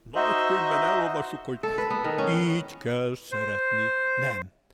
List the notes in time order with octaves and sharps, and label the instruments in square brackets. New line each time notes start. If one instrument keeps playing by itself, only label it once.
[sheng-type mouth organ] D#4 F#4 C5 D#5 E5
[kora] A4
B4
B3
D#3
C#4
[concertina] C5